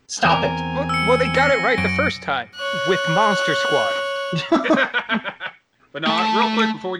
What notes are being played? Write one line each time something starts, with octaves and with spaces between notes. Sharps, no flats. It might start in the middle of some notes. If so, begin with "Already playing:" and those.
E2 C4 A#4 G#5
E6 C#7
E6 A#6
F#2 D7
C#5 F#6
A3 A5